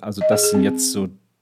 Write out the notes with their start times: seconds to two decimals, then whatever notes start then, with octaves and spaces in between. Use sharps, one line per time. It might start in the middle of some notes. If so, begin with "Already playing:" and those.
0.21 D#5
0.32 G#4
0.43 G#4
0.55 C4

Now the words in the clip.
also das sind jetzt so